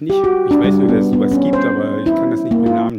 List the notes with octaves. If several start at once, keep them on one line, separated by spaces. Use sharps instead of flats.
G4
F#4
D4
G3
B3
B3
C#4
C5
E4
A#3
F4